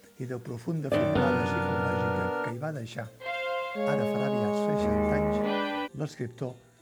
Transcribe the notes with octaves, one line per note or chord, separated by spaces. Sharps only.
F#2 D#3 D5
F#2 C3 F3 B3 D4 A#4 F6
C5 F5
G#3 C#5
D#2
D4 B4 G5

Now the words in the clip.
i de profunda fiblada psicològica que hi va deixar, ara farà aviat 60 anys, l'escriptor